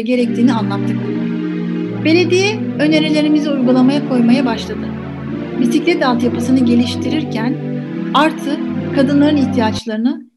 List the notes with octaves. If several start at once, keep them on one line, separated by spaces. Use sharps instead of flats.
B2 G3 A#3 D4 G4
F3 A#3 D#4 G#4
A#2 G3 B3
D#3 F#3 A#3 D#4
D3 F3 A3 C#4 F#4
E2 C#3 F#3 A3
E3 G3 A#3 D4 F4
G2 D#3 F#3 B3 E4
D3 G3 B3
F3 G#3 B3 E4
G2 D#3 G3 C4 F4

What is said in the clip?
gerektiğini anlattık. Belediye önerilerimizi uygulamaya koymaya başladı. Bisiklet altyapısını geliştirirken artı kadınların ihtiyaçlarını,